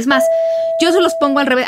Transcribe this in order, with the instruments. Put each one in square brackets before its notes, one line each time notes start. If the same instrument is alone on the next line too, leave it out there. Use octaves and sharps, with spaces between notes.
[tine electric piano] E5